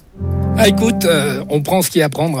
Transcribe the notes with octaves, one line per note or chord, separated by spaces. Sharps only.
F2 C3 G3